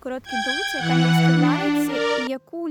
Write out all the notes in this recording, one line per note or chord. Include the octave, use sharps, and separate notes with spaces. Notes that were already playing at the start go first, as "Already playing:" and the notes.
G5 G#6
E3 F#5
D4
A#4 D5